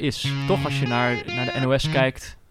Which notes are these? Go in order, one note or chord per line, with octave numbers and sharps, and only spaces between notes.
C#3
G#4
F4
D#3